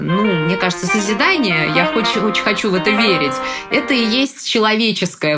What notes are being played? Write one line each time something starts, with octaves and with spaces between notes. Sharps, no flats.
F3 C5
F3 A#4
A#2
A#2
F3
F3 G4
D#4
A#2
A#3
G2 C4
F3 D#4
F3 F4
G2
C4
G2 D#4
D#4
F3
A#3
F3 C4
G2
G2
G2
D#3 D#4
C4
G3
A#3
G2 C4
G2
D#3
G3
G2 A#3
G3
G3